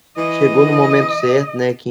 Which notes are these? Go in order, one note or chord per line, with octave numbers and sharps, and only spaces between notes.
E3 D#5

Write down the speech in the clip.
Chegou no momento certo, né? Que